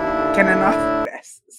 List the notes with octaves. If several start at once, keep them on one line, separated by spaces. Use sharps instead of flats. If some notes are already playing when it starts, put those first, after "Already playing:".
Already playing: D#2 D4 E4
D3
D3
A2